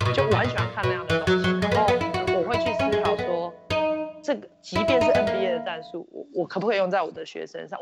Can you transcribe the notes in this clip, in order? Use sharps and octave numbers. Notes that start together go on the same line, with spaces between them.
A#2
B2
C#3
A#2
B2
A#2
B2
E3
F#3
F#3
G#3
B3
A#3
B3
E4
F#4
F#4
E4
D#4
C#4
G#3
G#3
B3
D#4
E4
E4
D#4
B3
A#3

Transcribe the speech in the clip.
就我很喜欢看那样的东西，然后我会去思考说，这个即便是 NBA 的战术，我我可不可以用在我的学生上？